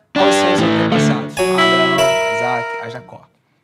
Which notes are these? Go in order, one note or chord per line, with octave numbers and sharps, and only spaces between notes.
D4 G4
A2 E3
D3 A3
F#3 G#5
E4
A#4 E5 B5